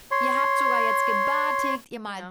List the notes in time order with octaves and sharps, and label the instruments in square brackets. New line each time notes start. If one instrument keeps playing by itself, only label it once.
[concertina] C#5 C6